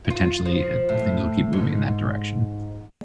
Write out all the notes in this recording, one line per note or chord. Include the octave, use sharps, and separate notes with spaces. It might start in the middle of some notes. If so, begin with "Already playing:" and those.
F4
F3
A2
G#2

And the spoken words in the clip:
potentially uh, things will keep moving in that direction. I